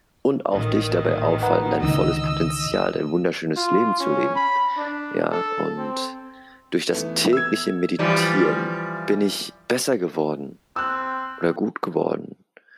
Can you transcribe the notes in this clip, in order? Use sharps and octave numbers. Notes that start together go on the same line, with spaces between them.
A1 A#2 D#3
B4 F#5 A#5
C#2 D3 D#3 D#5 E6
F4
C#4
B5
D4
A4
C4
E3 A3 B3
E6 G#6
E3 F3 G3
C4 E6 F#6